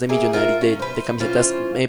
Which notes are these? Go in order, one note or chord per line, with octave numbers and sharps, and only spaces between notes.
A#3 G#4 E5
F4 A#4 D#5 E5
C#4
B4 C5
E3 C#4 F4 C5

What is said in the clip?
de, millonari de, de camisetas eh,